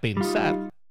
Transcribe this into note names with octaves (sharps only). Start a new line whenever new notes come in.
G3 D#4 F4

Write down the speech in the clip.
pensar